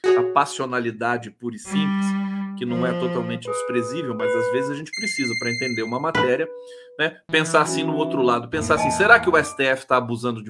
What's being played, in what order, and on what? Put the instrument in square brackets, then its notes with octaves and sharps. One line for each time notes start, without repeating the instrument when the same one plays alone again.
[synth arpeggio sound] F#4 G#4 C#5
[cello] G3
F3
[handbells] G#4 B4
B4 B5
[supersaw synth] C7
[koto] B4
[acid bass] E3
[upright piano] F#3 C#4
[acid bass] F2 [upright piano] A2 A#3
[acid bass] E2 [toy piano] D#5 G#5 A5
[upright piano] D6 D7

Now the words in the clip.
a passionalidade pura e simples, que não é totalmente desprezível, mas às vezes a gente precisa para entender uma matéria, né, pensar assim no outro lado, pensar assim, será que o STF está abusando de